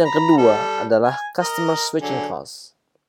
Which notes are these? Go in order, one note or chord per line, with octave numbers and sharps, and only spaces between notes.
A#5 B5
G3 A4
G#5
A#4 D#5
D3 F#3 G#4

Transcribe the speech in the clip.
yang kedua adalah customer switching cost.